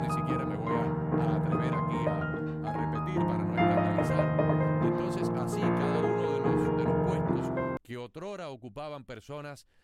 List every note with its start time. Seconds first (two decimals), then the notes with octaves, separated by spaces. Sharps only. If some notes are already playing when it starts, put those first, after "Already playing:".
Already playing: F1 D#2 D#3 G#5
0.09 D#6
0.29 F1 D#2 D#3 D#6
0.67 C6
0.71 F1 D#2 D#3 A#5
1.12 F1 D#2 D#3
1.52 F1 D#2 D#3 D#6
1.73 C6
1.93 F1 D#2 D#3 A#5
2.07 D#5
2.21 F6
2.34 D#2 D#3
2.67 G#5
2.75 D#2 D#3 A#5
2.95 D#6
3.16 A#1 G#2 F3 A#5
3.57 A#1 G#2 F3 F5
3.77 D#5
3.98 F1 D#2 D#3 D#5
4.10 C5
4.19 D#5
4.39 F1 D#2 D#3 D#5
4.49 D#5
4.60 C5
4.81 A#1 A#2 F3
5.21 A#1 A#2 F3
5.52 G#4
5.62 A#1 A#2 F3 A#4
5.82 G#4
5.94 A#4
6.03 A#1 A#2 F3 G#4
6.24 A#4
6.44 F1 D#2 D#3 G#4
6.65 A#4
6.85 F1 D#2 D#3
7.25 C2 C3 F3
7.57 C5